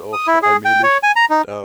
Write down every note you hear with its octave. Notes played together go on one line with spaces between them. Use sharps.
D#6
E4
G#4
G5
C#5
G#5
A#5
D#4